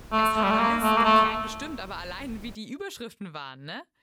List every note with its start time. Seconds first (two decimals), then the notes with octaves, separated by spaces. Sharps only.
0.12 A3
0.36 A3
0.43 G3
0.51 A3
0.59 A#3
0.82 A3
0.97 A#3
1.05 A3